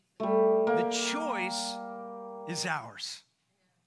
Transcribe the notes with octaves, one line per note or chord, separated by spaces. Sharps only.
G3 A3
A#3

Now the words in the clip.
The choice is ours.